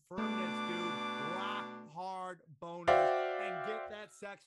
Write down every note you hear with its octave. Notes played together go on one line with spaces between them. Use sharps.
B2 A3 D4 D6
F#4 C5 D5 E5 F5 G5